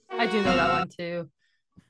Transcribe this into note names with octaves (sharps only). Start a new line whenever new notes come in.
A#3 F#4
F#1 G3 B3 C4 F5 F#5 E6 F6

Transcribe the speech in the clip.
I do know that one too.